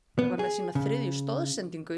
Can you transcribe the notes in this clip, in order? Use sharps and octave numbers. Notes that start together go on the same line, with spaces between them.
B3
G#4
C#3